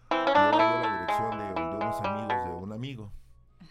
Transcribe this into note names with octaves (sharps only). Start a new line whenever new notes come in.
E3 C4
C#4
E3 D4
D#4
A3 E4
A3
G#3
E3
E3
G#3
G3
B2